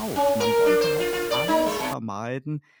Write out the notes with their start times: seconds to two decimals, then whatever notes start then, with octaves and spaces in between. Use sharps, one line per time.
0.16 C#4
0.40 A#4
0.66 D4
0.81 C5
1.00 F4
1.13 F4
1.31 D5
1.48 D#4
1.66 G#3
1.79 B2